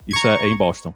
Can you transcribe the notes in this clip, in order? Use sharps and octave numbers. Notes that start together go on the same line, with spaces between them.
A#5 C#6 G#6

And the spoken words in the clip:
Isso é é em Boston.